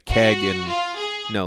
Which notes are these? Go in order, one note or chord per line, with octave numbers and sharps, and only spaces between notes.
F#4
F4
G#4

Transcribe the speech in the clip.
keg, and you know,